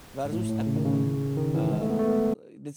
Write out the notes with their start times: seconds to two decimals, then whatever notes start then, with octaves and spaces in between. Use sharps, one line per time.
0.25 G#2
0.32 A2
0.49 A2
0.66 C#3
0.76 D#3
0.85 C#3
1.37 D#3
1.54 E3
1.72 G#3
1.81 A3
1.90 B3
1.99 A3
2.08 B3